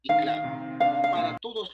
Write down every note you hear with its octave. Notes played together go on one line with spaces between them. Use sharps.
D#3 F5
C3
D4 F5
F5
A#2